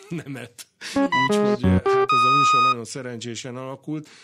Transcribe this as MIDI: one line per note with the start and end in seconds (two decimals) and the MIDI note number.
0.96 1.06 61
1.12 1.27 83
1.29 1.54 56
1.64 1.78 42
1.86 2.04 67
2.09 2.72 87